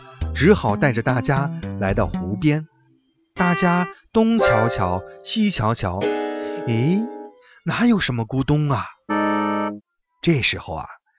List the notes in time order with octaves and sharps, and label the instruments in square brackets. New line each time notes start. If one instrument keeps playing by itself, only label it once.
[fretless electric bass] D#2
G#3
C4
E3
G2
E1
F#3
[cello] G4
[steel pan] G4 C5 D5 F5
[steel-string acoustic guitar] B3 D4 D#4 G#4 A4
[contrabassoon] G#2 [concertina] D#4 A4 D5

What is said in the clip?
只好带着大家来到湖边。大家东瞧瞧，西瞧瞧，咦，哪有什么咕咚啊？这时候啊，